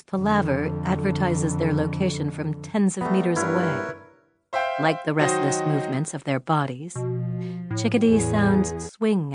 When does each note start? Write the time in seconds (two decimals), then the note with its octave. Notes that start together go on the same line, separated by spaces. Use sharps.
0.15 F2 D3
3.01 G3 A3 B3 A#5
3.36 G2 E4 A#4 B4 C#5 F5
4.53 C5 E5 F5 G5
5.19 D#3 F#3 D#4 F#4 C5 D#5
6.96 B2 F3
7.71 A2
8.09 E2 G#4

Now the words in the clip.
palaver advertises their location from tens of meters away like the restless movements of their bodies, chickadee sounds swing